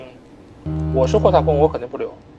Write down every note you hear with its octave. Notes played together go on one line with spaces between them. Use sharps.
D#2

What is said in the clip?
嗯，我是霍太公，我肯定不留。